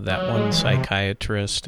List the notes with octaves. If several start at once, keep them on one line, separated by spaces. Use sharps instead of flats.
F#3
G#3
E3
C3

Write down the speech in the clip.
that one psychiatrist